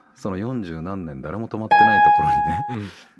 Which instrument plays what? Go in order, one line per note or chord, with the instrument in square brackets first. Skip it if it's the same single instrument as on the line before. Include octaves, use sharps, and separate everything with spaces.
[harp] G#5